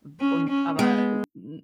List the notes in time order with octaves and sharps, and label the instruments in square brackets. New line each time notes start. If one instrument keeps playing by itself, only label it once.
[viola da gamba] C#4
C#4
[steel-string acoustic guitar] G#3 [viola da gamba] B3